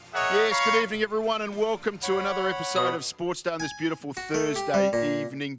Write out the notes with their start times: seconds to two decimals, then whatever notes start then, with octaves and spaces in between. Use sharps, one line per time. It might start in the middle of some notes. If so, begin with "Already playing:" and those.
0.13 G#4 A#4 C#5 D#5 E5 F#5
0.50 C#5 F5 A#5 B5 C#6
2.03 C#5 F#5 B5
2.76 B2 D#6
3.60 G#5
4.17 F#4
4.34 A3
4.56 G4
4.74 G3
4.93 A#2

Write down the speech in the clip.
Yes, good evening, everyone, and welcome to another episode of Sports Day on this beautiful Thursday evening.